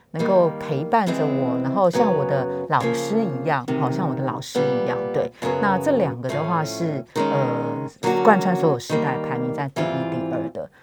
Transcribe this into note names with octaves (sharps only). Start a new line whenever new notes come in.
D#3 G3 A#3
E2 C3 E3 G#3 C4
F#2 C#3 F#3 B3
C#3 F3 A#3
D2 C3 D#3
A#2 G3 B3
F#2 C#3 F#3 B3
A2 F3 A3 C#4
D#3 G#3 C#4
D3 F#3 A#3 C#4 F#4
D#3 G3 A#3
G#2 E3 G3 C4 F4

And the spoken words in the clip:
能够陪伴着我，然后像我的老师一样，好像我的老师一样。对，那这两个的话是呃，贯穿所有世代排名在第一、第二的。